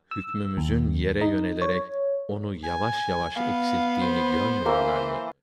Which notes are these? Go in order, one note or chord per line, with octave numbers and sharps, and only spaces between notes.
E6
D#2
D#4
C#5
G#5
B3 F5
C5
E3 A#3 A#4 E6